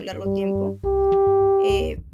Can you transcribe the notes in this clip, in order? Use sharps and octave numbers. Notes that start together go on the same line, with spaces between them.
G3
G4